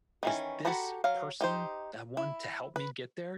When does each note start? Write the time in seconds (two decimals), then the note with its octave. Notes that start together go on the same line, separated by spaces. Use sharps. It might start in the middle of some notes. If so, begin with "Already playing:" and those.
0.23 D#3 E3 C#4
0.65 F#4 G4 A4 A#5 B5
1.04 F#3 F5
1.41 D#4 G4 C5
2.17 E4
2.76 B4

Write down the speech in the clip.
Is this person that one to help me get there?